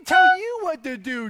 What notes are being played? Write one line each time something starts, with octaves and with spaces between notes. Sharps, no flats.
F#5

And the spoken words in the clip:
tell you what to do,